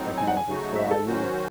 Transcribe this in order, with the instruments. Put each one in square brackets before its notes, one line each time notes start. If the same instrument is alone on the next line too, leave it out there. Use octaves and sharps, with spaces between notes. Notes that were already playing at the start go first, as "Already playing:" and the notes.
Already playing: [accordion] A2 F#3 C4 D#4
[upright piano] G#5
F#5
G#5
[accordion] C#3 F#3 A3 D#4 F#4
[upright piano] E5
A4
[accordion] D#3 F#3 C#4 F#4 C5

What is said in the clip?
technologies. So I used